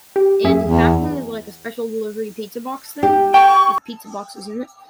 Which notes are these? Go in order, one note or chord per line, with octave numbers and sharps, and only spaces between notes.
G4
F#2 G#4 E5
E2
G4
G5 C#6